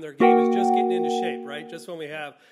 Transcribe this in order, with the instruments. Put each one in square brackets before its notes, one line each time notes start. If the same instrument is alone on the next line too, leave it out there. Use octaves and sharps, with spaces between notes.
[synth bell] A#3 F#4 A#4 F#5 G5